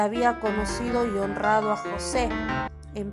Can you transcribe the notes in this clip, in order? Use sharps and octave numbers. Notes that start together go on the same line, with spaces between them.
E4
G3
A#2
B3
D3
F5
C#6
F3
D#3
A3
C3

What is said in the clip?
había conocido y honrado a José. En